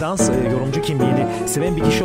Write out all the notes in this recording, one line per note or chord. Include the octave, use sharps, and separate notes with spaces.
A2 F#3 A3 D5
C#5
G#4
A2 F#3 A3 F#4
D4
F4
F#4
G#4
A2 F#3 A3 A4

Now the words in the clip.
dans e, yorumcu kimliğini seven bir kişi